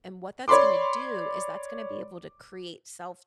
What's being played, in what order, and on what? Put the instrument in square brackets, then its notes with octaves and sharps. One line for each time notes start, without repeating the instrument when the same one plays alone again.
[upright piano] C#5 D5 B5 C6 D6